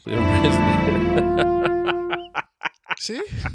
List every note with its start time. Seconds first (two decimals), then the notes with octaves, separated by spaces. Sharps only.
0.13 G1 F2 E3 A3 D4 E4
0.86 F4